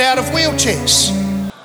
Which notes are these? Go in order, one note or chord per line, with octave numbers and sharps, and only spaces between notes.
E2 C#3 E3 D4
C#4
B3
G3